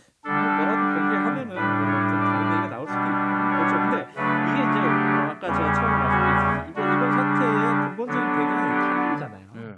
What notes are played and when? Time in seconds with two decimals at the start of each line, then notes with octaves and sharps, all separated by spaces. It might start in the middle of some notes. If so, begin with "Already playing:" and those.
0.24 D3 G3 D4 A4
1.55 A2 G3 D4 B4
1.88 C#5
2.20 D5
2.85 B2 G3 D4
3.51 C#5
4.15 C#3 F#3 A3 D4 B4
4.80 G4
5.46 E2 C#3 G3 C#4
6.11 F#4
6.76 C#3 G3 D4 F#4
8.07 D3 F#3 B3 D4
8.71 G4